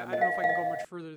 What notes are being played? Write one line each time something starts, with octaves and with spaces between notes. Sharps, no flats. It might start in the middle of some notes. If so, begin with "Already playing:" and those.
D#5
F5
F5
D#5